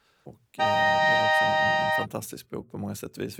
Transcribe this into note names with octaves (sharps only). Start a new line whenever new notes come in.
D#5 G5 A#5